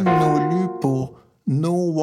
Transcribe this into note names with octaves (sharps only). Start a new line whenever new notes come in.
A#3 F4 F#4 C5 F#5